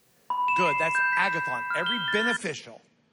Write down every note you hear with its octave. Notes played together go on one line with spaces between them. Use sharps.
B5
E7
C7
G6
B6
F6
G7
A6